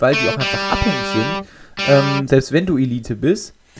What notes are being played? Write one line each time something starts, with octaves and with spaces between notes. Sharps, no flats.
A3
G3
G3